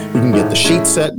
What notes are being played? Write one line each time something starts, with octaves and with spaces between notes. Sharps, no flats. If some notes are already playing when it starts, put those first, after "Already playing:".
Already playing: G#2 D#3 A3 E4 A4
A2
G#2
A2
A2 G#3 C#4 E4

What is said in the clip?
You can get the sheet set.